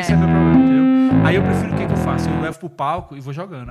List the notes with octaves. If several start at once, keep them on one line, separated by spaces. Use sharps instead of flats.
E2
C4
A1
F#1
G#1
E1